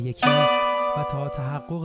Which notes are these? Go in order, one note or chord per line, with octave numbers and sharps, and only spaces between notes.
B3 D5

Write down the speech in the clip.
یکیست و تا تحقق